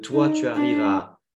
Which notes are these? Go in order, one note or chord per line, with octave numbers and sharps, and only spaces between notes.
D#4
D4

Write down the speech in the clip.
toi, tu arrives à,